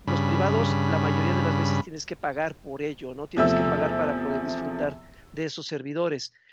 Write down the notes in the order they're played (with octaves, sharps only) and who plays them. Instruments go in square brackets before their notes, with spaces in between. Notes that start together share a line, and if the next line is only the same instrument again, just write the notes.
[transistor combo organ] G2 C#3 B5
[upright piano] E2 C3 F3 A3 E5 E6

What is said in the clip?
Los privados, la mayoría de las veces tienes que pagar por ello, ¿no? Tienes que pagar para poder disfrutar de esos servidores.